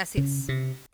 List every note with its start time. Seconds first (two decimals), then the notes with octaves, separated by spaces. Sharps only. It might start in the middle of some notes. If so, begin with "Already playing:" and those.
0.17 C#3
0.49 C3